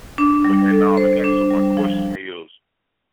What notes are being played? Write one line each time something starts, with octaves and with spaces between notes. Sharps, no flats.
D4
G3
A4
C5
D4
G3
F3